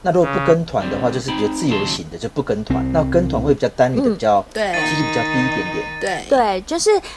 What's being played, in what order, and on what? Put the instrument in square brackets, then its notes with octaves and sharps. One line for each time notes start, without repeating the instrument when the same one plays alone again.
[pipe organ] C#3
[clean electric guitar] D3 G3 C4
C4 D#4 G5 B5
D#2 C#3 F#3 A4 A5 C6
[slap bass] C2 C4
[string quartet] D#3 D#4 [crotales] A6 D#7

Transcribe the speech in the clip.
那如果不跟团的话，就是比较自由型的，就不跟团。那跟团会比较单女的比较，对，几率比较低一点点。对，对，就是。